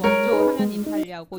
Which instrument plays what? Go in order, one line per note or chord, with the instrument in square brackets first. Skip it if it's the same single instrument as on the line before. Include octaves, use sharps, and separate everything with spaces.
[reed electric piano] G#3 [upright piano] A#4 C#5
[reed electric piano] D#4 G#4 B4
G#3
D#4